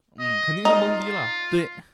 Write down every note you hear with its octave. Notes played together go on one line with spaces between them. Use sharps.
D#5
D#4 F4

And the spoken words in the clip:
嗯，肯定就懵逼了。对，